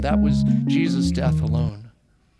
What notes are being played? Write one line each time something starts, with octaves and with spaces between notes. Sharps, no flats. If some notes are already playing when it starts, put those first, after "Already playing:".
Already playing: C#2
G#3
C#3
A#3
C#4
F3
D#2
D#3
F2